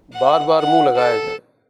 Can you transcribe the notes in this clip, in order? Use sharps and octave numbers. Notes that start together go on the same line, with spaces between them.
F#5
F#5
A4